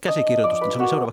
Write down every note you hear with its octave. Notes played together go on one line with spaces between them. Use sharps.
D4 D#5
D4
F3 D5
F3 B4
A#3 F#4